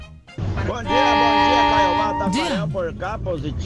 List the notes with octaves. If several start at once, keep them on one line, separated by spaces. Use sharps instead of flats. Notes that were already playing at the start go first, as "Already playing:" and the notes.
D4 G#4 A#5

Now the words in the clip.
Bom dia, bom dia, Caiobá. Tafarel por cá, positivo.